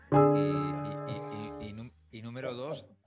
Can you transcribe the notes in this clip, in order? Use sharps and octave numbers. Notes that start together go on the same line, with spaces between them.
D3 G#4 E6